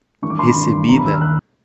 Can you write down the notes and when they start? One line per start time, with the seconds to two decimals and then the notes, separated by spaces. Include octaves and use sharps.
0.22 A1 G2 D#3 C#6
0.30 D6
0.39 C6
0.47 B5
0.55 A1 G2 D#3
0.89 D#2 D#3 A#5
0.98 B5
1.05 E6
1.14 F6
1.21 F#6